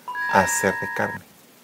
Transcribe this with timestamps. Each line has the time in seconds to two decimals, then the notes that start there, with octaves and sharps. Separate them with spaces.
0.08 B5
0.15 G#6
0.22 A#6
0.29 A#5
0.36 A#6